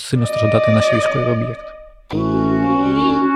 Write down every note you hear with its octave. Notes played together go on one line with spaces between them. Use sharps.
D5 D#5